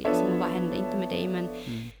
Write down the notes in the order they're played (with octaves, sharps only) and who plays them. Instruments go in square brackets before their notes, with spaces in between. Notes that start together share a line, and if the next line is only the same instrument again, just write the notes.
[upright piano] F3 B3 D4 A4 C#5 E5